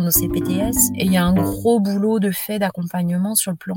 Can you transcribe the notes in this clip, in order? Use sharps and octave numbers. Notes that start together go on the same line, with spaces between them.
G#2 D4 F4
D3 D4 F4
C3
C4 D#4
B2
G#2 C4
G2 B3
F2
F2
G2
G2